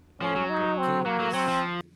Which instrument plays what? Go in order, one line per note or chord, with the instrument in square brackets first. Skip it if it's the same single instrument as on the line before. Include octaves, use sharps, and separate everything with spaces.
[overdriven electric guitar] F3 [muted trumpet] C#4
[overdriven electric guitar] F#3
[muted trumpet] D#4
C4
[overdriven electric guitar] F#3 [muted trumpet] A#3
[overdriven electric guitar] F#3
[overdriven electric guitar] F#3 [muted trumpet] C4
[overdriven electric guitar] F3